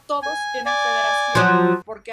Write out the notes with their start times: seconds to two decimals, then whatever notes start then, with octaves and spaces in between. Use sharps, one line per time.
0.23 G#5
0.66 D5 G#5
1.35 F3 F#3